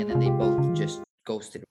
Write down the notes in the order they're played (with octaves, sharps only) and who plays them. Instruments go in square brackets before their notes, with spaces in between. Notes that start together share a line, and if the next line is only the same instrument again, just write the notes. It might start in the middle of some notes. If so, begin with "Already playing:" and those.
Already playing: [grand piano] G#3
[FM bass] C3 [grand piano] F4
[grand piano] G4
[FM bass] C#3
[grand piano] F4
[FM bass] C#3
F3
D#3